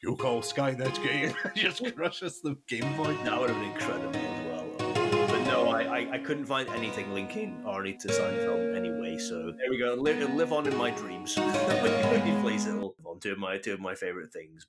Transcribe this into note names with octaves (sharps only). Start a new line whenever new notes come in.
F4 G#4
F4 G#4
D#4 F#4
D#4 F#4
D#4 F#4
D#4 F#4
C#4 F4
B3 D#4
D#4 F#4
F4 G#4
F4 G#4
D#4 F#4
C#4 F4
F4
B3 D#4
A#3 C#4
B3 D#4
G#4
D#4 F#4
D#4 F#4
C#4 F4
B3 D#4
A#3 C#4
G#3 B3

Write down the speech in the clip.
You call Skynet game. just crushes the Game Boy. That would have been incredible as well. Oh. But no, I, I, I couldn't find anything linking Arnie to Seinfeld anyway. So there we go. It'll live on in my dreams. the only place it'll live on two of my two of my favorite things.